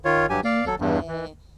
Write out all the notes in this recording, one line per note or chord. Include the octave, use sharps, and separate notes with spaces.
D#3 F4 C#5
G2 F#3 G4 G#5
D5 F5
F#3 A4
E2 G2
E3